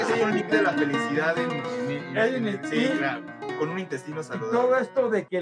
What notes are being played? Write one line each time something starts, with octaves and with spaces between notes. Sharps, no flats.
A#2 F#4
G#4
F3 F#4
F3 D#4
D4
A#2
D#4
A#2 A#3
F3
F3 B3
A#3
A#2
B3
A#2
F3
F3
A#2
A#2 D#4
D4
F3
D#4
F3
A#2
G#4
B2 F#4
F#3
F#3
B2
B2
F#3
F#3
B2